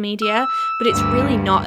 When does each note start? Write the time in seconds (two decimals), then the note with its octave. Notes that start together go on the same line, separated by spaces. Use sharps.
0.22 E6
0.89 D2 G2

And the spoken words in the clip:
media, but it's really not